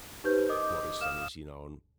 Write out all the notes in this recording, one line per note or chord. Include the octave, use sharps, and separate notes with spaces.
D#4 G4 B4 C5 G6
A#4 D#5 D6 D#6
F5 D#6 F6 E7